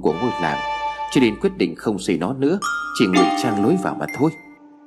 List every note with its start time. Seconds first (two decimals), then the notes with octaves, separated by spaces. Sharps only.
0.11 D5 A5
2.62 D6 D#6 F6
3.13 D4 D#4 G4 F5 G5 D6
4.08 C7